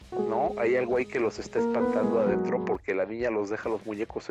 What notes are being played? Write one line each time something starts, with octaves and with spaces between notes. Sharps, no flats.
F#4
G#3 G#4
A#3 A#4
B3 B4
G#3 G#4
F#3 F#4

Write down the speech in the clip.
¿no? Hay algo ahí que los está espantando adentro porque la niña los deja los muñecos